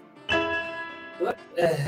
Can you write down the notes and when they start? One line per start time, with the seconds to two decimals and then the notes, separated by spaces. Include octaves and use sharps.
0.29 E4 G#6 E7 F#7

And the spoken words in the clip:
Well, uh,